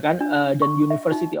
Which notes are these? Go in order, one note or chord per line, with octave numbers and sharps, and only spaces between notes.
D4
C#6
E5
D#4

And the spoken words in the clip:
kan? Uh, dan University